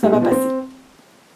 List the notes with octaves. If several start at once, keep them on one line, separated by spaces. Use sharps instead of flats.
G3
B2
F3
C4